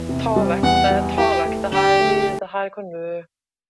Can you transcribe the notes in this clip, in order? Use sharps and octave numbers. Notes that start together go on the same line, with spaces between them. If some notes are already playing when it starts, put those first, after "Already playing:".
Already playing: E2 E3
C3
G3
E2 F#5
G3
E4 G4
A3
D3 G4
A3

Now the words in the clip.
ta vekk det, ta vekk det her, vi, det her kan du